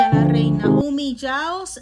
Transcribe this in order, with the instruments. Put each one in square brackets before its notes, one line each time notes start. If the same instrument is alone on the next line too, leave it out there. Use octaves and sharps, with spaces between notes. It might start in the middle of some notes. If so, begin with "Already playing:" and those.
Already playing: [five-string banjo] G5
[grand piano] D2 D3 F3
C3 D#3 G#3